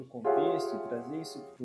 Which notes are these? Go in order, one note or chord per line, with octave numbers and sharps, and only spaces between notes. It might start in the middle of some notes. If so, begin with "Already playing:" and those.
F4 G4 G#4 C#5 E5 F#5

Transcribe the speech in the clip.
o contexto trazer isso para